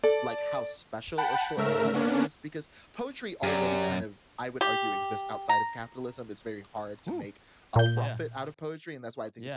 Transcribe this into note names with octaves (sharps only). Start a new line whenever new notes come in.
A4 D5
F#5 G5 A5 B5 F#6
G#2 C#3 A3 A#4 E5 E7
A#3 B3 C#4 D4
F#2 G4 D5
G4
A#5
A#2 G6